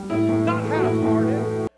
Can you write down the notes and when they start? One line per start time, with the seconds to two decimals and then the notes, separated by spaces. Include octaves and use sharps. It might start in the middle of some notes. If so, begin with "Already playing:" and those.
Already playing: G3
0.10 A2 E4
0.29 A2
0.47 E3
0.65 A3
0.76 F#4
0.83 A2 E4
1.02 A2
1.20 E3
1.38 A3